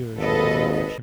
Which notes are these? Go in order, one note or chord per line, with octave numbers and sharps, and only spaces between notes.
G#1 D#2 A4 B4 D#5